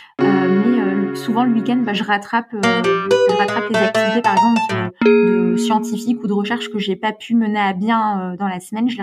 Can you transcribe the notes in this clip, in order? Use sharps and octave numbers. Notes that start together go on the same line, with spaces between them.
C#3 F#4
A#3
G3
B4
G#4
G#3
A3
A3
A4
A#5
A5
A2
A#3 G#4